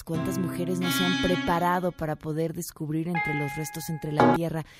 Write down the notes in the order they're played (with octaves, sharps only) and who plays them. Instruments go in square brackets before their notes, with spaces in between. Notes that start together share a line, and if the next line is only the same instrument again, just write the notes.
[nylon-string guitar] C3 C4 E4
[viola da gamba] C#4
[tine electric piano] G#5 C7
[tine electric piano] B2 D#3 [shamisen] C#4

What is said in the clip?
¿Cuántas mujeres no se han preparado para poder descubrir entre los restos, entre la tierra,